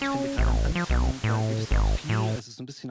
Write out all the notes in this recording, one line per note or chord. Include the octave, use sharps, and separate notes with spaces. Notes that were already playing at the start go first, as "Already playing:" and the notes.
C#4
A1
F3
B1
A2
G#1
A2